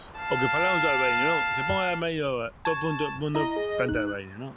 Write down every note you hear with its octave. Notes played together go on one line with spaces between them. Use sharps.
F5 A5
A5 C#6 G#6
E4 D#5 A#5
G#4
D#4 F#6